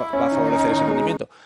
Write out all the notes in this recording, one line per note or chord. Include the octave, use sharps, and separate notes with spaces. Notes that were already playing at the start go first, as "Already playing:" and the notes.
Already playing: E4
C#4
D#3 D#4
C#4
D#3
G#3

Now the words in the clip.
va a favorecer ese rendimiento,